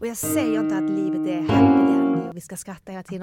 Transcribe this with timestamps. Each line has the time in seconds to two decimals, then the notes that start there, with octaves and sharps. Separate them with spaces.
0.23 D#3
1.49 A#3 C4 C#4 E4 F#4 A#4